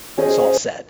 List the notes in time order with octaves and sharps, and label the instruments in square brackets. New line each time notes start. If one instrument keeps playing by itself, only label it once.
[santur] C#4 G#4 C5 D#5